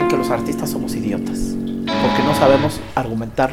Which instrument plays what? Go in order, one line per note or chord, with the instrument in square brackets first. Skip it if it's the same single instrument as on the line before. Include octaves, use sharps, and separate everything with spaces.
[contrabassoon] F#1 [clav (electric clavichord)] F4
[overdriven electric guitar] G#2 E4 [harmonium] C#4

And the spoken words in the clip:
en que los artistas somos idiotas, porque no sabemos argumentar